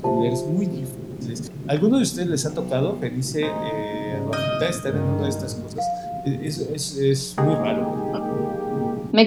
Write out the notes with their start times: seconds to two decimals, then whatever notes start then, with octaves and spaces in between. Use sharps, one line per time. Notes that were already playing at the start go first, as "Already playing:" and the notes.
0.03 D#4 F4 G4 C5 E5 A5
2.48 B1
3.42 D#4 C5 G#5
4.10 G#2 C#3 G3
4.33 D#5 D#6 F6 G6
4.84 G2 D#3 G#3
5.78 F5
7.38 G#3 A#3 D#4 G4 G#4